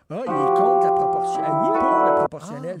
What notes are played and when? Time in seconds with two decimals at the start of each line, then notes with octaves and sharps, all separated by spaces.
0.26 F3 F#4 G4
0.48 F3
1.35 E4
1.74 F#4 A4 B4 E5
1.91 D3 F#3